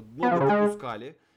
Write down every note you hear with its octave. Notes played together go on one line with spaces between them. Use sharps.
B3
F3
C#3
G#3